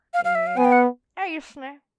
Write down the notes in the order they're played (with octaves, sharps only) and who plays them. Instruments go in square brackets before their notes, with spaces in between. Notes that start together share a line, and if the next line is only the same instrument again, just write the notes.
[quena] F5
F5
E5
F5
[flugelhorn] B3 [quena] G#5
[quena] G5
F#5